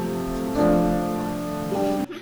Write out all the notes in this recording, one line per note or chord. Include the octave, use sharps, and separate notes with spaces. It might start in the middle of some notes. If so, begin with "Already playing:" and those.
Already playing: C3 F3 A3
F3 A3 D4
G3 D4 G4